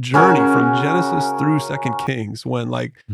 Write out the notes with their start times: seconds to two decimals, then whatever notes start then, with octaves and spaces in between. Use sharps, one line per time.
0.14 C#3 C#4 F#4 A#4